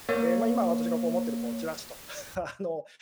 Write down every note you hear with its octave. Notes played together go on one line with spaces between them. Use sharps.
A#3 C#5